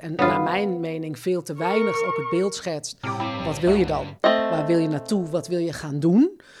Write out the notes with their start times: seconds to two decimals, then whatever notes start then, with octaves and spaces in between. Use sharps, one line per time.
0.19 G2 D3 F#3 B3 F4
1.59 A#4 C#6
3.03 A2 C3 G3 G5 D6 F6
3.20 G2 C4 E4 F5
3.40 B1
3.67 C2 F#3 A3 F#4
4.24 A3 C4 D#5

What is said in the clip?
en naar mijn mening veel te weinig ook het beeld schetst... wat wil je dan? Waar wil je naartoe? Wat wil je gaan doen?